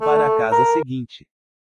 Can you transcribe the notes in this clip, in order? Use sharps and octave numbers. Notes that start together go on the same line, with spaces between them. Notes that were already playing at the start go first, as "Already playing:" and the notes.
A3
A3
A#4